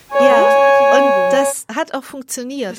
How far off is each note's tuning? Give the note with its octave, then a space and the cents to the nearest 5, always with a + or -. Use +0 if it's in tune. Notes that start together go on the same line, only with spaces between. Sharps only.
C#5 +0 G#5 +0